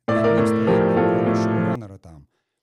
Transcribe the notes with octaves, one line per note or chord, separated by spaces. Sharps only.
A2 D5
E5
A#4 D5
A2
F3 G4 A#4
A2 F4 A4
A2
F3